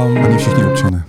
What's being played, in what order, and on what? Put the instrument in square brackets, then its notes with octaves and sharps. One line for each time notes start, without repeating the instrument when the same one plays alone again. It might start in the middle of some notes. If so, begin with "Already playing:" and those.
Already playing: [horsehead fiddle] A#4
[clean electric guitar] C#3 G#3 D#4 G#4
[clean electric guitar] C#2 C#3 F3 [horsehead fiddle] C5
[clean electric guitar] C#3